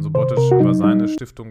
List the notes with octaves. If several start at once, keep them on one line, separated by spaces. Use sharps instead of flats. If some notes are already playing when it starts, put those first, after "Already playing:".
Already playing: D#3
C3 C5
C3 A#4
F#4
F#3 D#4
G3 D#4